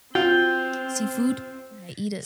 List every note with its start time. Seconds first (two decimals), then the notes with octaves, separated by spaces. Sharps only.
0.15 C4 F4 F#4 G5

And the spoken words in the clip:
Seafood, and I eat it.